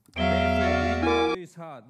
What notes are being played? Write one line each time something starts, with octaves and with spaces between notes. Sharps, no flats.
E2 F#3 E5 F5 D7 G7
F#4 D5
E4 A#4 G#5 D6